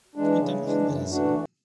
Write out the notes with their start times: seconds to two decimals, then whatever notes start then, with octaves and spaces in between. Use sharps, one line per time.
0.15 E3 G#3 D4
0.39 C#3
0.63 E3 G#3 D4
0.87 F#2
1.11 E3 A3 D4 F#4